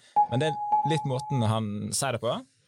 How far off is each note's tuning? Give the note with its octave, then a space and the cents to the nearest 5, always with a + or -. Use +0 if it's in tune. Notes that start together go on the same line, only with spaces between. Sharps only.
G#5 +0
G#5 +40